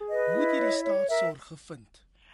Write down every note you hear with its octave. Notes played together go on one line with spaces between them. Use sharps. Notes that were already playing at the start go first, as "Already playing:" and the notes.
Already playing: G#4
B4 D#5
E4
C#5
C#5
A#4 E5